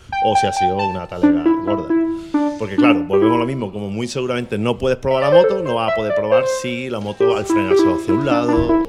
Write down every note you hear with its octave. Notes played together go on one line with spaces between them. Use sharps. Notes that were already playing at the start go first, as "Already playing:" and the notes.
G5
G5
G5
A5
D4
E4
E4
E4
D4
D4
G4
E4
E5
D5
C5
A4
C5
E5
D5
C5
G4
E4
G4
E4
E4
D4
D4
E4
E4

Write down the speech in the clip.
o si ha sido una talega gorda. Porque claro, volvemos a lo mismo, como muy seguramente no puedes probar la moto, no vas a poder probar si la moto al frenar se va hacia un lado.